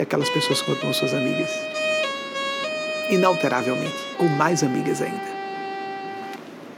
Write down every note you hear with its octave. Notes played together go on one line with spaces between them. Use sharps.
B4
C#5
D#5
D#5
C#5
C#5
D#5
D#5
C#5
G4
G4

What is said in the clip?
aquelas pessoas continuam suas amigas. Inalteravelmente, ou mais amigas ainda.